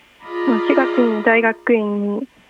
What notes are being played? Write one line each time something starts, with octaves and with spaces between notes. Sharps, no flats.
F4 G#4 D5 D#5 A#5 B5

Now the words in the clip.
もう4月に大学院に